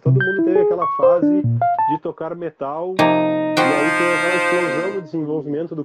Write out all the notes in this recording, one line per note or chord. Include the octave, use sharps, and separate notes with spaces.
C3
G6
E4
G#4
C#6
C5
D4
A#2
F5
A5
C3 F3 A#3 D#4
F3 C4 F#4 C5 G5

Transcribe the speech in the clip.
todo mundo teve aquela fase de tocar metal e aí tem aquela explosão no desenvolvimento do